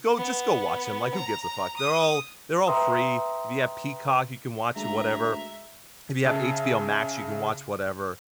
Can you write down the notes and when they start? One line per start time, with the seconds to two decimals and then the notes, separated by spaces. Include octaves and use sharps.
0.17 B3
1.15 A#5
1.77 D#6
2.68 B4 E5 G5 A#5 C6 D#6
4.76 D2 G#3 E5 A#5
6.26 C#3 E5 G#5 A5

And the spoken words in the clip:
Go, just go watch them. Like, who gives a fuck? They're all they're all free. If you have Peacock, you can watch whatever. If you have HBO Max, you can watch whatever.